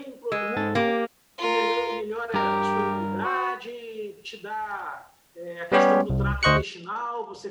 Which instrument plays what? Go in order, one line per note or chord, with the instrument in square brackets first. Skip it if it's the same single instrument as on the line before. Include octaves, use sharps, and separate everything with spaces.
[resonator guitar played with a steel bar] G#3 [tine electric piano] E6
[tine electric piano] G#2 A4 A6
[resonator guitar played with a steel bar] A#3 [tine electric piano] G4 D6
[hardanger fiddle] F4 A#4
[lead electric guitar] G2 A#4 [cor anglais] G4
[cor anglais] F#4
[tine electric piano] G3 B3 C#4 G4 C#5
C2
D2 C5 D#5 C#6 F#6 C#7